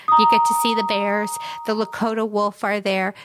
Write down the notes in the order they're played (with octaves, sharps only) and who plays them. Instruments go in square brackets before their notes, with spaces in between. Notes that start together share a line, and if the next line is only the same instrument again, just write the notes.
[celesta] A#5 D#6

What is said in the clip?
You get to see the bears. The Lakota wolf are there.